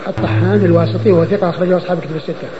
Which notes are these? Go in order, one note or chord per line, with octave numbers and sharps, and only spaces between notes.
A2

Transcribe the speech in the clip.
الطحان الواسطي وهو ثقة أخرجه أصحاب كتب الستة.